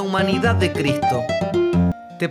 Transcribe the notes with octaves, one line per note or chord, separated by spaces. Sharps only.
G3
C4
F#2
D4
G#4
D4
G5
D#5
E5
G3
F4
F2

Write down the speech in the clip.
humanidad de Cristo. Te